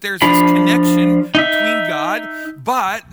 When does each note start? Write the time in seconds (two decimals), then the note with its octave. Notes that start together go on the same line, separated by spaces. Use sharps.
0.22 F3 D4 F4 B5
1.35 D#4 E5